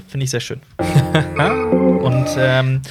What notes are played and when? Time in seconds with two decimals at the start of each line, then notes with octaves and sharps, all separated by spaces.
0.79 F2 D#3
1.36 A4 C#6 D#6
1.72 F#3 C4 C5
2.10 D4 D#5